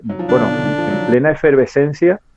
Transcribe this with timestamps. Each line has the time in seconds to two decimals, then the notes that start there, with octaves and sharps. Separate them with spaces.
0.09 F#3
0.19 F3
0.29 D3 D4
0.41 B2
0.53 D3
0.65 D3
0.78 F3
0.90 F#3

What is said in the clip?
bueno, en, plena efervescencia